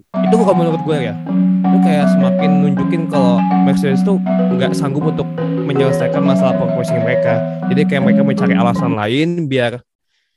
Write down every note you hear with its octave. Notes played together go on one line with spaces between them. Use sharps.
F#3 B3 E5
F#5
G#5
E3 B3 F#5
G#5
E3 B3
F#3 C#4
F#3 C#4 F#5
F#5
F#3 B3 E5
C#5
F#3 B3 F#5
E3 C#4
F#3 C#4 G#5
G#5
F#3 C#4 F#5
F#3 B3
F#3 B3 E5
B4
F#4
E3 C#4
E3 B3
E3 C#4 B4
F#4
E3 B3 G#4
C#5
B4
F#3 C#4
E5
E5
E3 B3 C#5
E5
E3 B3 E5
C#5
C#5
E3 B3 E5
F#3 B3
E3 G#3 C#4 C#5
F#3 C#4 G#4
E3 C#4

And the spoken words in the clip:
itu kalau menurut gua ya. Itu kayak semakin nunjukin kalau Mercedes tuh nggak sanggup untuk menyelesaikan masalah porpoising mereka. Jadi kayak mereka mencari alasan lain biar